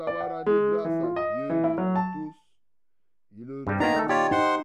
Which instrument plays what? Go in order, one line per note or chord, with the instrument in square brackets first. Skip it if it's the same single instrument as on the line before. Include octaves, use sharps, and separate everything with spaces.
[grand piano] D5
F#5
G#3
E3
F4
D#5
E3
E4
F#3
A5
[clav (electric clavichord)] G2 G3
[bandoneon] D#3 A#5 [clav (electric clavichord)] A#3 B3 D4 [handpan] D#4
[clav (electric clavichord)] A3 A4
[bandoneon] F4 C#5 D5 [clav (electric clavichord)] G4
[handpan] D#4 [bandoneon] C5 F#5 C6